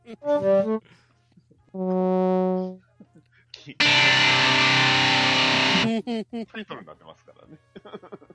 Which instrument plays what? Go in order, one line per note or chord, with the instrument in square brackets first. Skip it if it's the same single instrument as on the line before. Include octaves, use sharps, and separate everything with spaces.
[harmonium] D4
G3
A3
[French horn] F#3
[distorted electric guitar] C3 D4